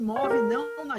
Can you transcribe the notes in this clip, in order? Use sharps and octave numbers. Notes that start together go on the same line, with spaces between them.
C#5
G4
A#4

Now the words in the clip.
move não na